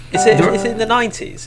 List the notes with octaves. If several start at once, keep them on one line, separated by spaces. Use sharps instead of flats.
G3 F#5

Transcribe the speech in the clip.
Is it? There- Is it in the nineties?